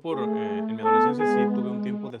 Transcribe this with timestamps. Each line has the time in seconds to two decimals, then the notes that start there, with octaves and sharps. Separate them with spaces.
0.11 A3 G#4
0.83 B3 A4
1.20 G#3 G#4
1.56 G#3